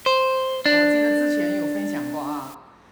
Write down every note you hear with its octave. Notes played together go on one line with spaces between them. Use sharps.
C5
D4